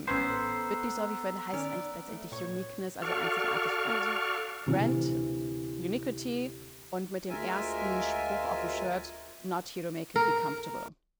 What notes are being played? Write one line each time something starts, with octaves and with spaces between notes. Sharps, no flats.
A1 B3 C#4 B4 C5 G#5 A#5 E6
A4
D#3 C#4 D5 F6
A3
A#2 C#5 C#6
F#4 A4 D5 F5 C#6 F6
D2 C3 E3
D2 G#3 F4 A#4 E5 G#5
A#4